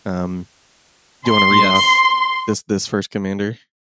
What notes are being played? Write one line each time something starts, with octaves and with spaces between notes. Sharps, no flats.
C6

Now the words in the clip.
Um, do you want to read off this this first commander?